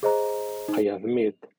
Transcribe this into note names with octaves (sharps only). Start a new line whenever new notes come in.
G#4 C5 D#5 A#5
D#4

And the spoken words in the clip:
I admit